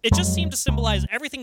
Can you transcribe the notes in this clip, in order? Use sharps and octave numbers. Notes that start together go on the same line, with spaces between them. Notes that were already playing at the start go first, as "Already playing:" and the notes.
F2 F#3 G#3
C#2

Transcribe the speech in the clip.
It just seemed to symbolize everything